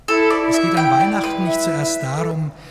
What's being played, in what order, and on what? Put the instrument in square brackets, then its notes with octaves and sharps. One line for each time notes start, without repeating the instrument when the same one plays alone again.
[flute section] E4 [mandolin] A4
[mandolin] D5
[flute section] E4
[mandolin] E5
[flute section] E4 [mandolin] G5
[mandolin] D5
[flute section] E4
[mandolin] B4
[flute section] E5
E5
A4